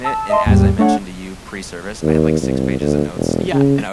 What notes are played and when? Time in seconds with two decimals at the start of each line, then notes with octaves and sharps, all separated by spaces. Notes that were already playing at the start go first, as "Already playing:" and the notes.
0.04 A5 E6
0.30 D#5 E5 A5 C6
0.46 D#2 G#2 G3
0.78 A3 D4 C#5 F#5
2.03 D#2
2.42 C2
2.80 D2
3.16 E1
3.54 C#3